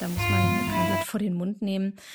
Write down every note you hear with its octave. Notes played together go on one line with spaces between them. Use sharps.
G2 F4
E3 G#3 B3
G2 E4